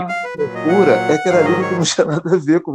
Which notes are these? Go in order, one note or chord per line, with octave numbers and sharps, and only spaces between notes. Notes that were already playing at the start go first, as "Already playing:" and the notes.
F5
B4
A#2 F#3 B4
D#5
F#5
G#2 D#3 F#3 F5
D#5
C#5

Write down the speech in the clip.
E a loucura é que era livro que não tinha nada a ver com o